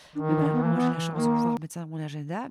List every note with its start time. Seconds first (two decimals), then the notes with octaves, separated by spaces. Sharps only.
0.15 D#3 D4
0.28 D#4
0.40 D4
0.53 B3
0.64 E3 A#3
0.74 B3
1.16 D#3 A#3